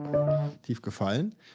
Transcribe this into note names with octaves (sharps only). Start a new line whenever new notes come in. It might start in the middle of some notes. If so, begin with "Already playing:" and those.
Already playing: D3
D5
D#5